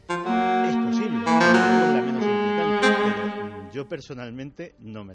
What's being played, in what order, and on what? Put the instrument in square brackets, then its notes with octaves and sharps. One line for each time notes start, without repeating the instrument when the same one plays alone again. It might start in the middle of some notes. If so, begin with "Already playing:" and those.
[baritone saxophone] F3
[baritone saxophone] F#3 [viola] A#3
[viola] A#3
[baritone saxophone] E3
F3
F#3
[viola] G#3
[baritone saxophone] C4